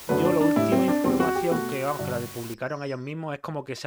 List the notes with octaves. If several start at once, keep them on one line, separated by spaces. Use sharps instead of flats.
F#2 D3 F#3 A3 B4
D4
D4
A2 G3 E4
C4
D4
E2 B2 G3 C4
F#4
G4
B2 A3 F#4
G2 D3 G3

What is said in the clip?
Yo, la última información que, vamos, que la publicaron ellos mismos es como que se